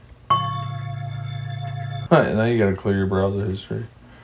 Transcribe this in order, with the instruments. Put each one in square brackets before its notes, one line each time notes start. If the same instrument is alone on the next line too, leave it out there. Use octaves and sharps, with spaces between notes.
[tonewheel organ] A2 C#3 F5 [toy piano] C#6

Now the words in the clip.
Huh, now you gotta clear your browser history.